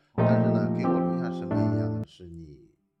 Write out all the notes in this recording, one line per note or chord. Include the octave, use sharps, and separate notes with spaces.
A#2 F3 A3 D#4 G4
F3 C4 G4
A2 A3 D4